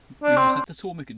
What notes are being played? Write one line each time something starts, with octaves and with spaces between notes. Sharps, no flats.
D4
C4